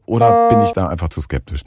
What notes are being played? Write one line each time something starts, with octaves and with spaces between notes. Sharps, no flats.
A#3